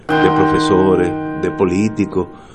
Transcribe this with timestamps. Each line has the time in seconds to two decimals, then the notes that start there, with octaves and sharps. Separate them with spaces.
0.09 D#3 F#5 G5 C6